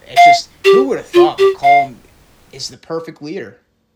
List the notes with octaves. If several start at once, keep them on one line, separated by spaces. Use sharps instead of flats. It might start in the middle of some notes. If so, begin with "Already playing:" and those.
F5
G4
F4
G4
F5